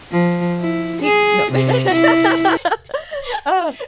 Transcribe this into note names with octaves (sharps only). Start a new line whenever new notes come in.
F3
E4
G#4
C3
E4